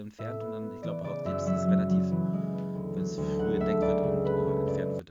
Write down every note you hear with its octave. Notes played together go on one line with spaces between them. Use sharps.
A2 E5
B3
B3
E3 D5
C#3 D5
F#2 E5
F#3 E5
F#3
F#3
E3
G#3
B3
D2
F#3
D2
C#2 F#5
A3 E5
C#2 D5
C#3
A3 B4
C#3 C#5
F#2 D5